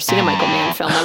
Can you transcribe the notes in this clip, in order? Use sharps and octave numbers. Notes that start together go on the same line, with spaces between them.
A#2
G2
F#2
G2
E2